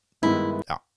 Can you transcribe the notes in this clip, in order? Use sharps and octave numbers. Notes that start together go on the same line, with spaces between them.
G2 D#3 G#3 B3 E4